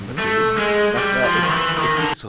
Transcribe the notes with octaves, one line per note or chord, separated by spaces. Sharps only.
A3
G#3
G3
F3
D#3
E3
D#3
D3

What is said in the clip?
mhm, natürlich, mhm. dass äh, es, es dieses